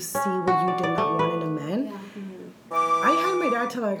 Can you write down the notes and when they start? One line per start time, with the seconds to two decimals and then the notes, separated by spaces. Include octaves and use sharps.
0.15 C#4
0.47 F#4
0.68 D5
0.83 D5
0.98 A3
1.19 B4
2.72 E3 D6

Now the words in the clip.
see what you did not want in a man. Yeah. I had my dad till like